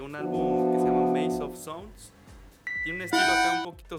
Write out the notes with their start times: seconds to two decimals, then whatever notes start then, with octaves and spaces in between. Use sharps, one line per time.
0.21 F3 B3 D4 E4 F#4
2.67 B6
3.13 E4 F#5 G5